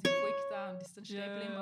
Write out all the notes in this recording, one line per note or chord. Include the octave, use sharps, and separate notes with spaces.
C#5